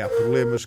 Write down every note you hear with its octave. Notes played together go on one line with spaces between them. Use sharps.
C5
A#4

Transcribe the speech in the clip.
há problemas